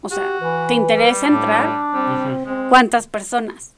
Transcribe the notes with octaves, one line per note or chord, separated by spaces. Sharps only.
F#4 G4
E3 B4
G3
A2 D4
G3 C4
G#3 C4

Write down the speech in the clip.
O sea, ¿te interesa entrar? ¿Cuántas personas?